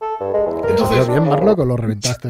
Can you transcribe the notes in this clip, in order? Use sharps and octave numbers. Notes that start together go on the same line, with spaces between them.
A4
G2
G#3
E2
A#4
C4
D4
C#3
C2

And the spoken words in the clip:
Entonces, salió bien, Marlo, o lo reventaste?